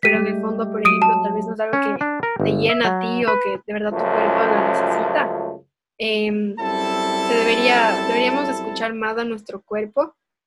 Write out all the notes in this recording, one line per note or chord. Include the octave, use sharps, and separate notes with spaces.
G#3 A3 G4 B6 D#7
G3 A3
F#3 D#6 D7 D#7
A5
C#4
D4
A#4
G1
E5
F#3
B4
C#2 F#2 F3 A3
F#2 G3 C4 E4 A4 A5